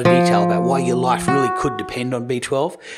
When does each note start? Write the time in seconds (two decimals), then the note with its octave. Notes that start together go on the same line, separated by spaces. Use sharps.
0.05 F3
1.28 F#4